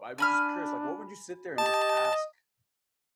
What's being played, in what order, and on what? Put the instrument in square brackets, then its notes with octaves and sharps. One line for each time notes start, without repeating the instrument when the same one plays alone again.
[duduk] D4 [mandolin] G#5 B5 F6
[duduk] G4 [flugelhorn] D#5 [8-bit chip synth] A5